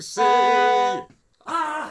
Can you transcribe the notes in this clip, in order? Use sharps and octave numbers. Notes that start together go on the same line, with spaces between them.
B4 F#5 B5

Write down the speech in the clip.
sea. I